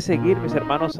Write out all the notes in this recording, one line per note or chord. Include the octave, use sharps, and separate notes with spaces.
A#2
D#4